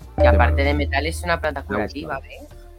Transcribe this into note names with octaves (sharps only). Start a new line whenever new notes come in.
D#2 D5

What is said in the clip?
Y aparte de Marvel. metal es una planta curativa. ¿ves?